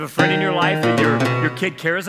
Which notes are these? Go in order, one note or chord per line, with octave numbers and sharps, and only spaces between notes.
D#3
D#3
A#2
A2
A#2
C3
B2